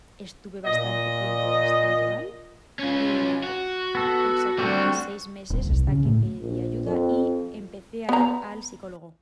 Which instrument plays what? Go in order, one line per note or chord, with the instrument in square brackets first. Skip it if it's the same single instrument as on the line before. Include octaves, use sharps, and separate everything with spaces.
[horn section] A#2 D#5
[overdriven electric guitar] C#4 F4
F#4
[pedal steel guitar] B3 A4
[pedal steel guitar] G3 C4 F#4 [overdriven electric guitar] A3 D4
[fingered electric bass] D#1
C2
C#3
A2
[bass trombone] A#1
F2
[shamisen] B3 A#5